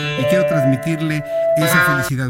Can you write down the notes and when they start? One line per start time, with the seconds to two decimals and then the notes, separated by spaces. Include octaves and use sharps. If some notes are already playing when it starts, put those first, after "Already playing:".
Already playing: D3
0.17 C5
0.22 D5
0.51 E5
1.61 E3
1.70 F3